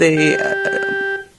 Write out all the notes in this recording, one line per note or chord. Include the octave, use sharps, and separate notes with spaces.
G4